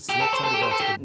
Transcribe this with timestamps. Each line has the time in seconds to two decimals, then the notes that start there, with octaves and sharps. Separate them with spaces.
0.09 G4
0.20 A4
0.33 C5
0.44 A4
0.54 G4
0.63 C5
0.71 A4
0.80 G4